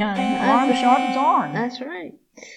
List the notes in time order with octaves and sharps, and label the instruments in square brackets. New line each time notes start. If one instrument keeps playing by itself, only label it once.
[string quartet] C4 F#5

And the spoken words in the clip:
honey. That's Arm a- sharpens iron. That's right.